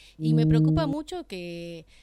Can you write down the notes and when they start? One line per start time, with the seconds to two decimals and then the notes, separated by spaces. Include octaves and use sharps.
0.20 D#3